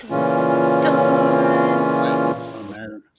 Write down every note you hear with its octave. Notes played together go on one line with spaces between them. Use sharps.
A#2 C#3 E3 C#4 F4